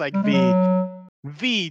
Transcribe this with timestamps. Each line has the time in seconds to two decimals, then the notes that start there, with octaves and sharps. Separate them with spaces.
0.14 G3
0.24 G#3
0.33 F#3